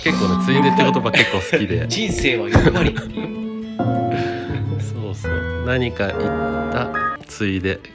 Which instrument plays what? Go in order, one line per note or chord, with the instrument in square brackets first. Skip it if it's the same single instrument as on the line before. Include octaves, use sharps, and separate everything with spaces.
[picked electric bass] F#3 B3 [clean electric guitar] G4 G#5 C6
[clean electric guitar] G3 A5
C#5
[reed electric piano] A#2
F4
A3
A3
G2 A#2 C4 C#4 F4 F5
[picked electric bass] G#2 C#3
[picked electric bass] E2 [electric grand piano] B4
[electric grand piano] G1 A#4 [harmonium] D#2 C#3 F5
[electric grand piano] D#6 G#6 A#6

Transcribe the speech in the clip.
結構ねついでって言葉結構好きで。人生は欲張りっていう。そうそう。何か言ったついで